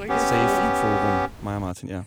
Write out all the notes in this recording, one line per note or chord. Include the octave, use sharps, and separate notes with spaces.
B3 C#4 G4